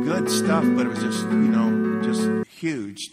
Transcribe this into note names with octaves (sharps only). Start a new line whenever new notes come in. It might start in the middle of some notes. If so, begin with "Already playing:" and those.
Already playing: B3 F#4
A2
A2 E4
G3
B3
A2
A2 E4
F#3
A3 F#4
A2
A2
F#3
A3
A2